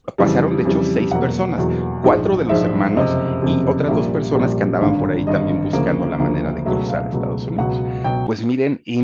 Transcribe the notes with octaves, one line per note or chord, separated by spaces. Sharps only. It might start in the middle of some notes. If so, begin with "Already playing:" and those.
F2 C#3 E3 G3
F2 C#3 E3 G3
E2 B2 F#3 A#3 F#5
E2 B2 F#3 A#3
A#1 G#2 F3 G#3
A#1 G#2 F3 G#3 E5
F#1 F2 C3 D#5
F#1 F2 C3
A#1 A#2 G3 A#3 E5
A#1 A#2 G3 A#3
G#1 G2 D3 F5
G#1 G2 D3 D#5
D2 C#3 F3 A#3
D2 C#3 F3 A#3
C#2 B2 F#3 A3 E5
F5
C#2 B2 F#3 A3
C#2 B2 F#3 F#5
B2 F#3 G5